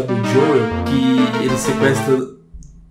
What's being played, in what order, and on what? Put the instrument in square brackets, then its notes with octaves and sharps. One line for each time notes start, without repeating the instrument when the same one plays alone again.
[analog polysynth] G3
G3 D#4
A#3
A#3
F2
A#3
A#3
A3 D4
A3 A#4
A2 C5
A3 A#4
A2 A#4
A3 G4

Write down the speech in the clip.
do Joel que ele sequestra